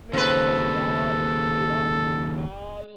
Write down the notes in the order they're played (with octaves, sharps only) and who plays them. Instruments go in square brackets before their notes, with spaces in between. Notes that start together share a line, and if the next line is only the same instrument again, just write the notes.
[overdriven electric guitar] D#2 C#3 [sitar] C4 B4 [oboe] A4